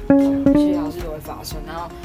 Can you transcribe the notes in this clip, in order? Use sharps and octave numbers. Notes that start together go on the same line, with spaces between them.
C#4
C#4
D4